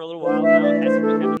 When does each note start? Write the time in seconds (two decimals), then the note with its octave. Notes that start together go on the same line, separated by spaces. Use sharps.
0.23 E3 A3 D4 C5
0.43 E5
0.63 D5
0.83 C5
1.02 A4
1.22 G4